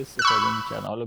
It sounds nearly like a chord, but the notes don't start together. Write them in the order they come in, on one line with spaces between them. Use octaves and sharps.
F#6 E6 C#6 B5